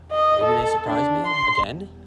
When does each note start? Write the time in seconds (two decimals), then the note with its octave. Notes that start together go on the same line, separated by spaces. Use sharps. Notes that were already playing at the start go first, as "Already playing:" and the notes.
0.12 D#5
0.43 A4
0.90 D4
1.26 C6